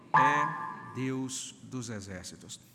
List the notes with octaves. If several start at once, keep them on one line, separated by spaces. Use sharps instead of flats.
A5 B5 C6 D6 G#6 A6